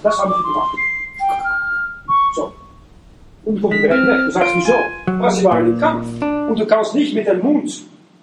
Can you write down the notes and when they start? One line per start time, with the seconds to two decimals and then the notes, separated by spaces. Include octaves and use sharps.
0.07 C#6
0.28 D6
0.44 C6
0.77 C7
1.20 G5
1.44 F6
2.08 C#6
3.71 G#3 B6
3.91 C4 F6
4.41 F4 D7
4.65 F4 G#5
5.07 F#3
5.52 A#2
6.22 D4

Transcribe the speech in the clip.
Das haben sie gemacht. So. Und die kommen direkt weg. Du sagst, wieso? Weil sie waren im Kampf. Und du kannst nicht mit dem Mund